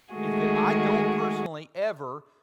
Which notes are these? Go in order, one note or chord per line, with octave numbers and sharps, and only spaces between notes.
D#3 G#3 A3 F#4 G#4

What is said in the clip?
is that I don't personally ever